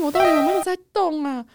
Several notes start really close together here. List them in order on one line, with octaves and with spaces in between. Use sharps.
E5 G5 D#5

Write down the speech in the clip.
我到底有没有在动啊？